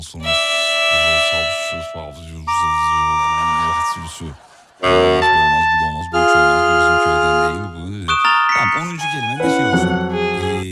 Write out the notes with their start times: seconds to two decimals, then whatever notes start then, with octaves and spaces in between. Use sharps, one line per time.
0.24 D5 E5
2.48 A#5 D6
4.82 F#2
5.22 A5
6.13 F4 G#4 F6
8.08 C#6 D#6 F#6 D7 E7
8.25 A#5 F6 A6 F7 G7
8.49 B6 C#7
9.00 G#5
9.40 C#4 E4 B4 F#5
9.73 F2 F#3
10.11 G#4